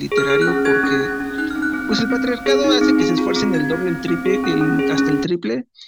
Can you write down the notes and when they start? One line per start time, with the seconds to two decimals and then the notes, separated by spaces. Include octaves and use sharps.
0.12 G#4
0.18 F6
0.30 G#4
0.42 F#6
0.47 C#4
0.65 G#4 G#6
0.84 C#4 G#6
1.01 C#4
1.20 C#4
1.38 D#4 F#6
1.50 F6
1.56 C4
1.62 F#6
1.73 C4
1.91 C4
2.10 C4
2.27 C4
2.46 G#4
2.64 D#4
2.81 C4
3.00 G#4
3.18 F4
3.36 C4
3.53 F4 G#6
3.72 C4
3.89 C4
4.08 C4
4.26 G#4
4.44 C#4
4.61 C#4
4.79 G#4
4.98 C#4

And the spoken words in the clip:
literario, porque pues el patriarcado hace que se esfuercen el doble, el triple, el, hasta el triple,